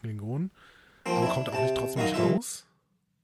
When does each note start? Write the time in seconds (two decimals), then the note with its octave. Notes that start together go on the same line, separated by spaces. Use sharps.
1.06 F3 A#3 C4
1.22 D4 E4
1.53 C3 A5
1.96 F#2 D#3 F#4 F5 A#5 D#6
2.14 C2 F2 A#2 F4 E5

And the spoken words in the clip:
Klingonen, aber kommt auch nicht trotzdem nicht raus